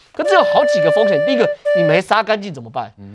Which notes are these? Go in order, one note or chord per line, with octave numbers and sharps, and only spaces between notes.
D5
D5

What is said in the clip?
可这有好几个风险。第一个，你没杀干净怎么办？